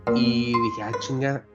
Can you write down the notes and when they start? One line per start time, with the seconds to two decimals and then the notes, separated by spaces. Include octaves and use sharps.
0.07 A#2
0.54 C6
0.94 B4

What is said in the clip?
Y dije, ah, chinga.